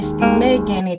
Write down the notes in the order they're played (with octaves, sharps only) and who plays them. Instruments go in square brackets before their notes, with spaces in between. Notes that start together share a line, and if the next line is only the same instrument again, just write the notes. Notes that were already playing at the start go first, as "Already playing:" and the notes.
Already playing: [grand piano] D#2 D#3 G#3
[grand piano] D#2 D#3 G#3 [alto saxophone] A#3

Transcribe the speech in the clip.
στη μέγενη